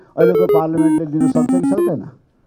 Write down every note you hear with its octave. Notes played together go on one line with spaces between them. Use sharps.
A#4
A4
G#4
D#4
C4
B3
C4
C#4
F4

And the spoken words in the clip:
अहिलेको पार्लियामेन्टले दिन सक्छ कि सक्दैन?